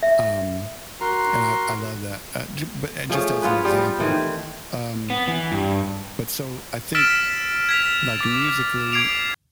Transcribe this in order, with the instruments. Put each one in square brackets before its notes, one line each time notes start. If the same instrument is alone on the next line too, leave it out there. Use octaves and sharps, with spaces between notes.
[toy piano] E5
[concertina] F#4 A#4 A#5 C6
[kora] F3 A3 G#4 C#5
B3 F4 G#4 B4
F3 G3 F4 G4
D#3 E3 A3 C4
[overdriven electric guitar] B3
E3
G2
[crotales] E6 F6 A6 B6 D7 E7
B6
G#6 B6 F7
D6 A6
D6 G#6 C7 D7 F7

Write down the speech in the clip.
um, and I, I love that. Uh, but uh, just as an example, um, but so I think like musically,